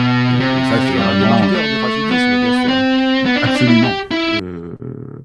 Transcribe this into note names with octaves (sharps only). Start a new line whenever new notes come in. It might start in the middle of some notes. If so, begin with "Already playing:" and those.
Already playing: B2
C3
G3
G3
A3
B3
C4
B3
D4
C4
D4
E4
G4
E4